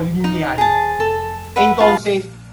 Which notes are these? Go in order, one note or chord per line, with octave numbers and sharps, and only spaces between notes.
D#4
G#4 A5
A4
B4 E5 F#5
F4 B4 A5